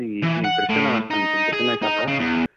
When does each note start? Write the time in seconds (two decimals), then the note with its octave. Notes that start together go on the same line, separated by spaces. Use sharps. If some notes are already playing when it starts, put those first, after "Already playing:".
0.23 E3
0.45 F#5
0.70 A2
1.11 D#4
1.53 G#4
1.83 D#4
2.08 C#3
2.20 E2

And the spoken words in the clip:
Y, impresiona bastante, impresiona esa paz